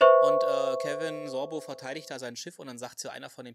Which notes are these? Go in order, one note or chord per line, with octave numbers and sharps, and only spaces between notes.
B4 C5 E5 C#6